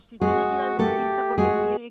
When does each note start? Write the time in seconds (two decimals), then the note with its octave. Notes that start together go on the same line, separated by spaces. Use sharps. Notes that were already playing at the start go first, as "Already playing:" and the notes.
0.21 G#3 F#4 G#4
0.79 A3 G4 A4
1.38 G#3 F#4 G#4